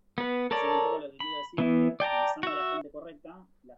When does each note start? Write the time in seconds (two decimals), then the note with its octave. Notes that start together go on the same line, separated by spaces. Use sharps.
0.18 B3 B4
0.51 A4 A#4 C#5 D5 A5
1.20 B5
1.58 E3 B3 E4
2.00 D5 G5 A5 A#5
2.43 F#4 E5